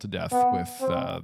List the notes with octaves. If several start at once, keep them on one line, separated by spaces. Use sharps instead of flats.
B3
C4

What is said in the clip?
to death with uh,